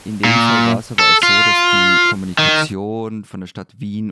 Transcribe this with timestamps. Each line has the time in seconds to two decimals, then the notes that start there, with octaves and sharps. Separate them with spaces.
0.24 A#2
0.99 A4
1.23 F4
2.39 D#3